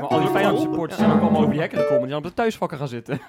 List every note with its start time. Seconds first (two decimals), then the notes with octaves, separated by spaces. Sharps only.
0.11 C#3 D#4 F#4 F#5
0.98 D2 G2 G#3 A3
1.76 A4 D5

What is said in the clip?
Maar al die Feyenoord geholpen. supporters Ja. zijn ook allemaal over die hekken geklommen. Die zijn op de thuisvakken gaan zitten.